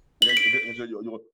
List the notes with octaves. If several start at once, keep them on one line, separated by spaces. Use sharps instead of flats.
F#7
B6
D7